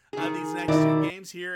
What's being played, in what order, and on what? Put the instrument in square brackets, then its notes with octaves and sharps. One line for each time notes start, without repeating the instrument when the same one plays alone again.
[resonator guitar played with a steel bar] D#3 G#4
[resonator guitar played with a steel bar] B2 E4 D5 [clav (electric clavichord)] D#3